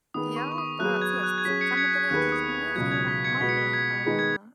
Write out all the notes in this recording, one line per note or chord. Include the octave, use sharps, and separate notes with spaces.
D#3 B3 G#4 D#6
C#6
C#6
D#6
F#3 B3 G#4 F#6
G#6
F#6
G#6
F#3 C#4 G#4 B6
G#6 C#7
B6
G#6 C#7
G#6
D#2 D#3 B3 G#4 B4 F#6
D#6
C#2 B2 F#3 G#6
G#6
B6
G#6 C#7
B2 G#3 B3 F#4 B6
C#7
B6
G#6
D#3 G#3 B3 D#4 G#4
G#6